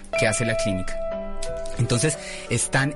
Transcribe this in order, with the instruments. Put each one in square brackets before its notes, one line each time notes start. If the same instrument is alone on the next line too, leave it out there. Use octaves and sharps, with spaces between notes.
[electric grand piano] E5 D7